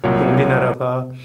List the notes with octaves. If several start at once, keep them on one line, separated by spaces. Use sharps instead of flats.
C2 A#2 F#3 A#3 C#5
C#5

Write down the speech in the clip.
그럼 우리나라가